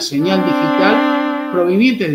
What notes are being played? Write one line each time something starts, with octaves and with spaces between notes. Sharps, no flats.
C4 D4